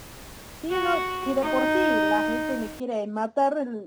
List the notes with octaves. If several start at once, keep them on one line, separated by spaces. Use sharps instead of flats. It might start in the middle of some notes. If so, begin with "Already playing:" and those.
F#4
D#4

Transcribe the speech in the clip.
sí, no, si de por sí la gente me quiere matar,